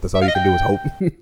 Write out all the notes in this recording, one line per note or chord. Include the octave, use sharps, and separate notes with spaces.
E5
F5
D#5
G5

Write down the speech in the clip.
That's all you can do is hope